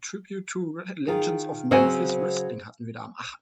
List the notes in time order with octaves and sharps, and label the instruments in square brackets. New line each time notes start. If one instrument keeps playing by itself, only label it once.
[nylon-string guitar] D#3 F4 G#4
[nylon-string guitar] C#3 F#3 C5 [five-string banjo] C4 F#4 G#5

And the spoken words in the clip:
Tribute to Legends of Memphis Wrestling hatten wir da am 8.